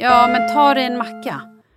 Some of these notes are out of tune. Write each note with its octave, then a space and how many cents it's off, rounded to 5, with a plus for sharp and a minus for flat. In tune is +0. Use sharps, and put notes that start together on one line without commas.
A3 -25 F5 -15